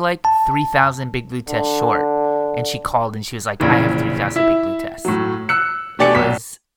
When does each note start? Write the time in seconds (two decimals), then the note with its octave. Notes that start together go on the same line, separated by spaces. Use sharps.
0.25 A5
1.48 D3
3.60 F1 A#1 A#2 C#3 E3
4.36 E4 E5
5.05 A2 F#3
5.49 E6 F#6 C#7
5.99 A3 G4 D5 G#5 C#7
6.15 B1 B6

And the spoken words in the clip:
like 3,000 Big Blue tests short. And she called and she was like, I have 3,000 Big Blue tests. It was